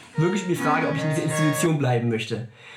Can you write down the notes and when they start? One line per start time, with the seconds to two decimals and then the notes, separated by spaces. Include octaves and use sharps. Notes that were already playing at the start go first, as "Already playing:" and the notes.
0.15 A#4
0.57 B3 C#4
0.96 D#3
1.28 D#3 C#5